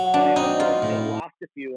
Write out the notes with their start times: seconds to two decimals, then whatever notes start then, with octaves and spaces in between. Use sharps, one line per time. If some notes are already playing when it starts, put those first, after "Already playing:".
Already playing: F#3
0.14 D4
0.36 C4 D#4
0.60 F4
0.82 A2